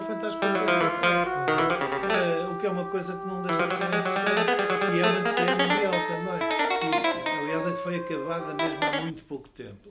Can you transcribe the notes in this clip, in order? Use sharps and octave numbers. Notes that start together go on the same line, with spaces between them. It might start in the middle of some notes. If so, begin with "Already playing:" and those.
Already playing: E4
G3
F#3
F3
E3 F4
F3
F#4
D#3
E3
F3 G4
C#3
C#3
G3
A3
G#3
G4
E3
F3
F#3
G3
G#3 G4
F#3
G3
G#3
A3 G#4
B3
G3
F#3
G3
A3
A#3
B3
C4
C#4
D4 A4
D#4
E4
D#4
D4 A#4
F#4
F#4
F4
E4 C5
D#4
C#5
C5
G4
E4
D4
C#4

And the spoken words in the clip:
Fantasporto ano passado. Uh, o que é uma coisa que não deixa de ser interessante e é uma estreia mundial também. E, aliás, é que foi acabada mesmo há muito pouco tempo.